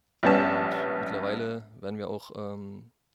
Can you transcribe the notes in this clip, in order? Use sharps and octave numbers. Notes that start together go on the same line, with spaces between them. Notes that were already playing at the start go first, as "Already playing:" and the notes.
A#1 G3 B3 C#4 A5